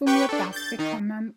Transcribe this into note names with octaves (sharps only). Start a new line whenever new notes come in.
G4 B4 G5 C#6
D4 A4
G6 A6
D#3 D#4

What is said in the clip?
du nur das bekommen,